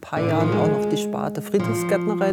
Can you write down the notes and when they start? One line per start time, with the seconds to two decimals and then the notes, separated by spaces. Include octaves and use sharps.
0.17 D3
0.29 D#3
0.40 F3
0.52 G#3
1.59 F3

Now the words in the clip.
paar Jahren auch noch die Sparte Friedhofsgärtnerei